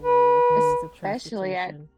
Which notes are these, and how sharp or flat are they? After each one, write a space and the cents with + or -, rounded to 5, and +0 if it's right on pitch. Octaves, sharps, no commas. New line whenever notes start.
B4 -25